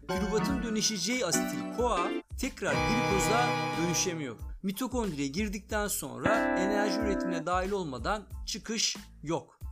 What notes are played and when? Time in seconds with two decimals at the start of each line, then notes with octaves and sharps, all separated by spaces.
0.09 F3 F#4 C#5 F#5 A5 G6
0.38 D#3 F#3 A3 E4
0.52 F#6
1.32 F#3 B3 D4 F#4 E5 G5
1.60 E6
1.97 C4 D4 E4 F4 G4 A4
2.68 B2 D#3 B4 G#5 D6
6.26 C4 D4 E4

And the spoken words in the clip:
Piruvatın dönüşeceği asetil CoA tekrar glikoza dönüşemiyor. Mitokondriye girdikten sonra enerji üretimine dahil olmadan çıkış yok.